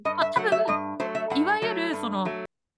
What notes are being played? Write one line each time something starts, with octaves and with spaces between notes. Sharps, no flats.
G2 D#5
E5
F#3 A3 F#5
E5
G2 D#5
F#3 A3 C5
E5
G2 F#5
F#3 A3
G2
F#3 A3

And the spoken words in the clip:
まあ、多分いわゆるその、